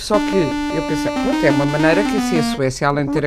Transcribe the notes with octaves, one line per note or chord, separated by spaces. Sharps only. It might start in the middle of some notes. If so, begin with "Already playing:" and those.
D4
C4
D#4
D4
D4
D#4
D4
C4
B3
A#3